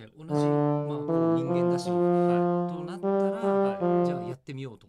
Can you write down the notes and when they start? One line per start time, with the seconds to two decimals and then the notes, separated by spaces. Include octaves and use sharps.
0.31 D3
1.08 E3
1.48 F3
1.87 F3
3.03 G3
3.43 G3
3.81 F3